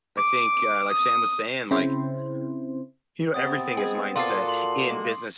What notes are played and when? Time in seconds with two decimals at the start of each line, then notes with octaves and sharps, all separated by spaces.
0.17 D6
0.90 D#6
1.71 C#3 C4 E4 C5
3.34 C3 B3 C4 D#6 A6
3.77 G#3 G#4
4.16 A#2 F4 F#4 A4 C6 D6 C7
4.48 C6 F#7
4.88 G#3 A#3